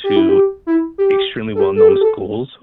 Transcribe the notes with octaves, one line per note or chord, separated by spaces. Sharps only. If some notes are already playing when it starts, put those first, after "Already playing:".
G4
E4
G4
E4
G4
A4
G4
A4
G4
A4